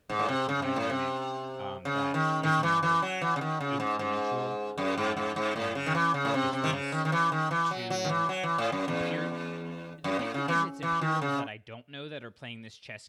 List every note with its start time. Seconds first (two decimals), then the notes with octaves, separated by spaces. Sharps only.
0.10 G#2
0.19 A2
0.29 C3
0.49 C#3
0.62 C3
0.76 A2
0.90 C3
1.85 C#3
2.14 D#3
2.43 D#3
2.63 E3
2.83 E3
3.02 F#3
3.21 E3
3.36 C#3
3.41 D#3
3.60 C#3
3.80 G#2
3.99 G#2
4.78 F#2
4.98 G#2
5.17 G#2
5.36 G#2
5.56 A2
5.75 C#3
5.86 D#3
5.95 E3
6.14 C#3
6.25 A2
6.34 C3
6.53 C3
6.64 D#3
6.73 C#3
6.92 D#3
7.05 D#3
7.12 E3
7.32 D#3
7.51 E3
7.71 F#3
7.90 F#3
8.05 D#3
8.09 E3
8.29 F#3
8.43 E3
8.58 A2
8.72 F#2
8.88 E2
10.04 F#2
10.19 A2
10.34 C#3
10.48 E3
10.83 E3
11.01 D#3
11.22 C#3